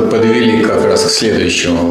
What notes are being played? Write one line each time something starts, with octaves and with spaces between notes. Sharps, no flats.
A4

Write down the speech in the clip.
подвели как раз к следующему